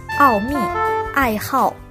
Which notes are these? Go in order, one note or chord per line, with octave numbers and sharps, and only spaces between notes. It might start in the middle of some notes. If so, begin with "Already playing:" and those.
A5
F4
A4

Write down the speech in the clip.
奥秘、爱好、